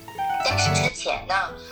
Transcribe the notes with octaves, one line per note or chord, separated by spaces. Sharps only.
A#5
G5
F#5
E5
G2 D5
F#5
D3 F#3 A#3 E5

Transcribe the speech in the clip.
但是之前呢？